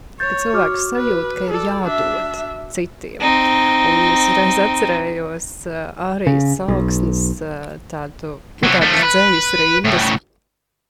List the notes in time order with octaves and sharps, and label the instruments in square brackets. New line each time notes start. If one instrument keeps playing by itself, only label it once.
[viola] C#5 [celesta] G6 A6
[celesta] F#4 D6 F6
[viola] B4
A4 D5
D4 E5
[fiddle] C4 D#4
[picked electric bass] C#3
B1
[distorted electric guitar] C3 F#3
F3 A3
B4
A2 C#3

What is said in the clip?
kad cilvēks sajūt, ka ir jādod citiem. Un es uzreiz atcerējos arī salksnes tādu, tādas dzējas rindas,